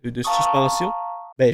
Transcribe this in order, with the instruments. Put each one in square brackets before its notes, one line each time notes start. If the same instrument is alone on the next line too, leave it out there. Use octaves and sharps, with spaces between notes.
[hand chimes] F5 A5 A#5 C#6 D#6